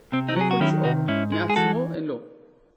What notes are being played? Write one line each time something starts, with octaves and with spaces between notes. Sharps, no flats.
C3 C4
C4 D#4
F#3 G#4
F#4
D#3 C#4 E4
C3 D#4 F#4
G#2 C#4 E4
G#3
G#4
E3 F#4 A4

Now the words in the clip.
מאיפה לשאוב, מעצמו אין לו.